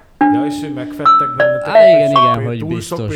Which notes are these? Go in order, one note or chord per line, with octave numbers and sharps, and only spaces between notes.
D4
E6
D5
E5
C#6